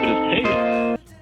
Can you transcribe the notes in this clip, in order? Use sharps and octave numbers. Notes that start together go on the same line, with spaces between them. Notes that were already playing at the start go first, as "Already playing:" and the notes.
Already playing: C4 D#4 A4
A#3 F4 C5 D#5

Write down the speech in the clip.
but it's tape.